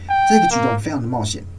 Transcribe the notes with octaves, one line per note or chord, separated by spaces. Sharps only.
G5
A#3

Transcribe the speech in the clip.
这个举动非常的冒险。